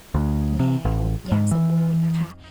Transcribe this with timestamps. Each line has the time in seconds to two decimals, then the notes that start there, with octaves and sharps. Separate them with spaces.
0.14 D2
0.60 C3
0.85 A1
1.32 G#2
1.51 E3